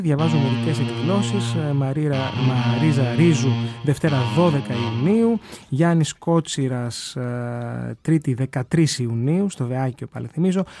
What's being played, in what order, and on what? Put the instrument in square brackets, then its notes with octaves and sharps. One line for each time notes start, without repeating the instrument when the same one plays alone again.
[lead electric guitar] A#2
G#2
B2
A#2
G#2
G#2